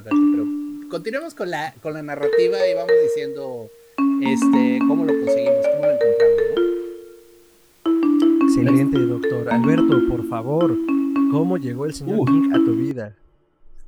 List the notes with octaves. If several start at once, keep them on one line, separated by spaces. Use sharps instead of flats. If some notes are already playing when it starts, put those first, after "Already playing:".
D4
A4
A#4
C#5
A#4
C#4
A#3
C#4
A#3
C#4
A4
C#5
C#5
D5
D5
A#4
A#4
A4
F4
E4
D4
E4
C#4
C#4
F4
A4
A#3
C#4
E4
F4
E4
C#4
C#4
C#4
E4